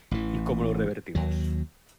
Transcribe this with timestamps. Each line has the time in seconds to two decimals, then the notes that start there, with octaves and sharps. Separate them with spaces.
0.11 A1 E3
1.15 D#2 F#3